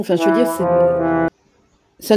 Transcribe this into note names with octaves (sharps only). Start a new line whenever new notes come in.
E3
E2 C3 E3 F3
E3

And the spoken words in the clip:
Enfin, je veux dire, ça